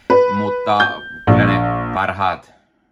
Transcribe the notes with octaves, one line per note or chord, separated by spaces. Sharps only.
B4
G6
A#1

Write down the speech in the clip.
mutta kyllä ne parhaat